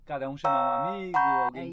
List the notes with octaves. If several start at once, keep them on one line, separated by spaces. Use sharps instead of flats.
C#5 F5 G5 A#5 C#6 E6
F#5 A#5 B5 C#6 G6